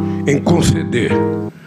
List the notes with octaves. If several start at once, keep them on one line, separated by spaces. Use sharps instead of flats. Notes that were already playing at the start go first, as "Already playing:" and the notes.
Already playing: G2 E3
G2 E3
G#2 E3 A#4